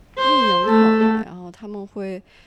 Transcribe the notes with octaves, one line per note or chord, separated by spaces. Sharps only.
C5
A3 A4